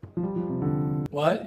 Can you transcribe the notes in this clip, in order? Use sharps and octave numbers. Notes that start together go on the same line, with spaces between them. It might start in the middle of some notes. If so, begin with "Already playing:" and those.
F3
G3
F3
C3
D3